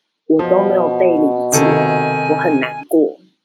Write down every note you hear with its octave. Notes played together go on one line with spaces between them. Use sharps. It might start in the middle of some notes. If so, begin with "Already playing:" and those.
B2 F3
C3 D#3 A4 G#5